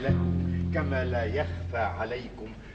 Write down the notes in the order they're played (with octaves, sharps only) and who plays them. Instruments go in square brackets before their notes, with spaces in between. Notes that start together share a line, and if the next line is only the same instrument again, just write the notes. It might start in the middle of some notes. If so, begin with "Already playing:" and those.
[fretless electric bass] F2 C3 F3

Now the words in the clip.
له كما لا يخفى عليكم.